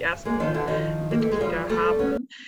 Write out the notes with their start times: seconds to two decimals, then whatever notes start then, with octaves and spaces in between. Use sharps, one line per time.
0.25 G#3 A#3
0.40 D#3 F3
0.54 D3 E3
0.68 D#3 F3
1.11 A#3
1.21 A3
1.32 G#3
1.41 F3 G3
1.69 G3 A3
1.99 B3 C#4